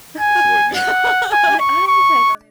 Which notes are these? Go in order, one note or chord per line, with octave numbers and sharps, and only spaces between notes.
G#5
F#5
G#5
C#6
C#6